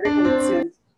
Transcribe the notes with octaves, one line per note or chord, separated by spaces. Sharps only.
D4
C4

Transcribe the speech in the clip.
de condiciones.